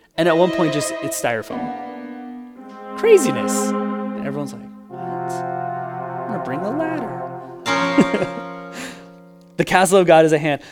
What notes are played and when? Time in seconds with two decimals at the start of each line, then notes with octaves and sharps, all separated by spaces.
0.19 E4 C5 D#5 E5
1.50 A#3 B3 D4
2.58 G#3 C4
4.91 C3 F3 F4 F#4
7.66 F3 C#4 A#4 F5